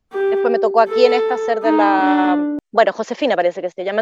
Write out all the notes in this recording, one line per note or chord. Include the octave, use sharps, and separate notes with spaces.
G4
A4
D#4
D4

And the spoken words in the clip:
Después me tocó aquí en esta ser de la, bueno, Josefina parece que se llama.